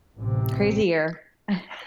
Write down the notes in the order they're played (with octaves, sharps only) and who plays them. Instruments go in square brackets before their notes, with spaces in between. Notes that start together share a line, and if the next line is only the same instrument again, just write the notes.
[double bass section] A1 C3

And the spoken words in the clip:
Crazy year.